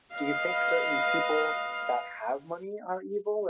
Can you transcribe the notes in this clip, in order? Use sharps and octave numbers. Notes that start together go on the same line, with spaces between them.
B4 D#5 F5